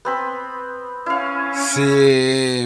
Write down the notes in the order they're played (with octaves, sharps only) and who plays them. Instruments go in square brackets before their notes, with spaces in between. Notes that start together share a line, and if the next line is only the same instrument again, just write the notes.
[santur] B3 C4 B5
[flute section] C#4 [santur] E4 F5